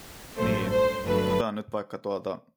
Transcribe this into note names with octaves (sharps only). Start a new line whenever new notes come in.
A1 G2 F#3 A3 C5
C5
G1 G2 F#3 A3 B4